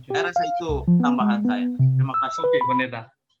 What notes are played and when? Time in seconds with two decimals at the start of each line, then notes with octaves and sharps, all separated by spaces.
0.10 G4
0.36 F5
0.69 C2
0.88 F3
1.00 B3
1.20 G#3
1.45 B3
1.79 C3
2.14 E6
2.44 B4
2.61 B5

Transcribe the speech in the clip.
Okay. Saya rasa itu tambahan saya. Terima kasih. Oke, okay, Pendeta.